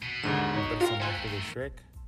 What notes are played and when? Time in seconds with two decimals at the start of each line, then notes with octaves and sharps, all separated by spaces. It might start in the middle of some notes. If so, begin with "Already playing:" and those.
0.02 B2
0.23 D#2 G#2 D3 D#7
0.55 D#4 C#5
0.81 F4 A#4 F5 G5
1.00 D#3 A3 C5 G#5 F#6